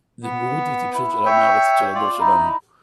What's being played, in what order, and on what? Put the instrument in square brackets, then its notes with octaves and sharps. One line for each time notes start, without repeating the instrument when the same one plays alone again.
[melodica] B3
E4
C#5 E5 G5
F4 D5
D#4 E4